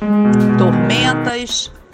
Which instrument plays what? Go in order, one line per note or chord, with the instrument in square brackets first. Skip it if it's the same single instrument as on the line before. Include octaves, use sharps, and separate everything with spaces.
[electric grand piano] G#3
B2
B2
D#3
D#3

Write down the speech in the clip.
tormentas,